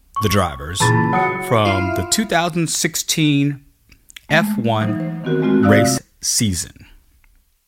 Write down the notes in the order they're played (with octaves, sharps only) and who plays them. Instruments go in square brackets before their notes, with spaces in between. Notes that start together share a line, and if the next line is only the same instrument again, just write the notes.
[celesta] C#6
[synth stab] A#2 C#3 E3 [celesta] A5 B5 A6
[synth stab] F#3 [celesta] F#5 D#6 C#7
[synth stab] E4 F4 F5
[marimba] G#3 A3
E3 F#3 D#4 C5
C5
D#3 B3 C4 F#4 G4 A#4
G#3 A3 C4 F4 F#4
C3 D5 F5 D#6 E6 F#6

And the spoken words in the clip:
the drivers from the 2016 F1 race season.